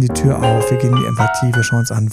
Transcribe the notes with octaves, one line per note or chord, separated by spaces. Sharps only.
D#2
C#4 G#4 C5 G5 F7
G#4 C5
D6 F#7
E5 F#5 A#5 F6
F#6